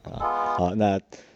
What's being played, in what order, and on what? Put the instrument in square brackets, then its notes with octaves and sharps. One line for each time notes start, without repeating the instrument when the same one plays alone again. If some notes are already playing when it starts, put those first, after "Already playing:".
[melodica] G#3 B3 F4 A4